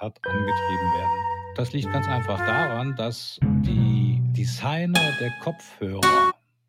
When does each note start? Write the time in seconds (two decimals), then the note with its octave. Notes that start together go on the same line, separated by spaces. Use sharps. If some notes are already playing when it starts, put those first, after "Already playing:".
0.24 F#2 B4 G6
0.47 A#5
1.83 G2 A4
2.36 F4
3.42 F1 C#3 G#3 B3
3.64 B1 F#3
3.76 B2 F#3 G3
4.95 G#5
6.03 F#4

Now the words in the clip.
hat, angetrieben werden. Das liegt ganz einfach daran, dass die Designer der Kopfhörer